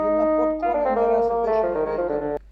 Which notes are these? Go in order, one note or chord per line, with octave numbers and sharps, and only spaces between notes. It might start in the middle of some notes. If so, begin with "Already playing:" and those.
Already playing: D#4
F4
D4
C4
A#3
A#3
A3
F3
D#3
D#3
F3
D3
D3